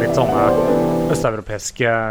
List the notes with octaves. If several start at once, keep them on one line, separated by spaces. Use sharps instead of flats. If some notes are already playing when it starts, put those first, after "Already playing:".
Already playing: C3 E3 B3 D5
E5
C3 E3 B3 F#5
D5
C5
A4
C3 E3 B3 D4